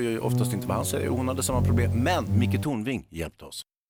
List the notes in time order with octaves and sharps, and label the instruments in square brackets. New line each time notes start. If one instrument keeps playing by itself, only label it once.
[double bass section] B2
F#2
F#1
G2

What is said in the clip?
ju oftast inte vad han säger. Hon hade samma problem, men Micke Tornving hjälpte oss.